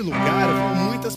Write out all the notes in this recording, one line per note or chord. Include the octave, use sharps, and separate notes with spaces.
C3 G3